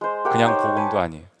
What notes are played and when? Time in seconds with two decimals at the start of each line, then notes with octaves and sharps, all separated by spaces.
0.01 G#3 C5
0.25 G4 A#4 F#5 G5
0.46 D#4 C5 C#5
0.76 G#5 A5 B5